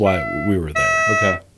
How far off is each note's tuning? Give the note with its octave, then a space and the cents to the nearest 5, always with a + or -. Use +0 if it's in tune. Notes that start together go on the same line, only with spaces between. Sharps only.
E5 +30
E5 -30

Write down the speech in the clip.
why we were there. Okay.